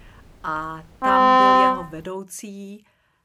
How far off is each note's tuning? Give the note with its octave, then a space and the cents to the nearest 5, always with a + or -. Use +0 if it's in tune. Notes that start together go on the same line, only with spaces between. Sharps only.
C4 -25